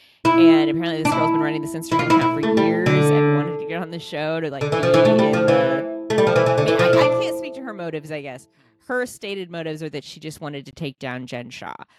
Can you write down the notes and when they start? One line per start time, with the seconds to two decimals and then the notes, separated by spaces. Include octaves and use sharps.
0.25 E4
1.05 D4
1.12 E4
1.92 E4
1.99 F4
2.10 E4
2.21 E4
2.43 A3
2.57 G3
2.86 D3
4.61 D3
4.72 E3
4.83 F3
4.94 E3
5.05 A3
5.19 G3
5.33 F3
5.48 E3
6.10 A3
6.18 G3
6.27 F3
6.36 E3
6.46 E3
6.58 D3
6.68 E3
6.79 F3
6.93 E4
7.01 D4